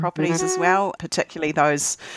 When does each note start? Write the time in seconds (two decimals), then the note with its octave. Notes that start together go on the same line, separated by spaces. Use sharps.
0.17 D#3
0.28 E3
0.38 F#4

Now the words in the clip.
properties as well, particularly those